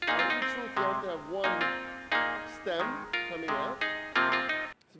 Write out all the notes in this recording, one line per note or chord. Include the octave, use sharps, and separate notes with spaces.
F4
A#2 A#3 D#4 G#4
C4 F4
D#4
C4
C3 G#3
A#2 A#3 D#4
C4 F4
A#2 A#3 D#4 G#4
D#3 G#3
F4 A#4
C3 G#3
D#4 G#4
C3 F3 A#3 C4 F4
C4 F4
D#4